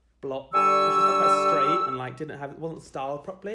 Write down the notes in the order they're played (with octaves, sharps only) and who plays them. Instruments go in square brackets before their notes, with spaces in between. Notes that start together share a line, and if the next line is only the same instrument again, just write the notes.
[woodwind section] D3 G3 G#5 C#6 E6